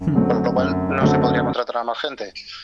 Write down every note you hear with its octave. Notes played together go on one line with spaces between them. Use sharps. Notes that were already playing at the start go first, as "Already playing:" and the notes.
Already playing: F#2
D3 F#3 A3 C4
F#2
D3 F#3 A3 C4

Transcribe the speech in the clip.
hmm. por lo cual no se podría contratar a más gente.